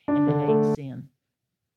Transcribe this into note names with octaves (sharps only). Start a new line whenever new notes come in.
D4
D3
A3